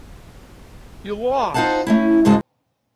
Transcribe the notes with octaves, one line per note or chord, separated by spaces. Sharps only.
D#4 F4 C5 F5 F#5 A5
A3 C#4 E4
G#2 C#3 G#3 F#4 A5